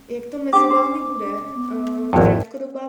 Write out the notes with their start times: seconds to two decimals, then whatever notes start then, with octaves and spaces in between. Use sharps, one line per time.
0.53 D4 G4 C5 D6
0.70 C5
1.54 B3
2.13 G#1 F2 D4 E4 F#4